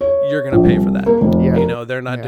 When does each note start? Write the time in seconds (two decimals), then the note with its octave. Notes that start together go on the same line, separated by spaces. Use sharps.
0.01 C#5
0.52 A#1
0.64 C2
1.06 A#3
1.21 F1
1.56 A#4